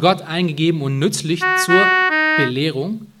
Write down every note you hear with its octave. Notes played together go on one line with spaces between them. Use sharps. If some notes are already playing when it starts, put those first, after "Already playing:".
F#4
F#4
D#4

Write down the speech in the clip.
Gott eingegeben und nützlich zur Belehrung,